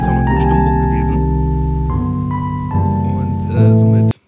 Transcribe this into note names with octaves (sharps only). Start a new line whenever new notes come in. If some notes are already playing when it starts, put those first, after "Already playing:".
Already playing: C2 C3 F3 A3 G5 G#5
C2 C3 D#3 G3 A#3 A#5
A5
G#5
A5
C2 C3 D#3
G2 D3 F#3 B3 C6
B5
F#2 C#3 E3 G3 A#3 A5
A2 E3 A3